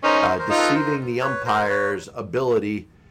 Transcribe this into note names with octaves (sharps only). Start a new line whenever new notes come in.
C#4 D#4 A#4 C5
A#4 C5
A#4 C5
D#4 F4
A4 B4
A#4 C5
B4 C#5
A#4 C5
B4 C#5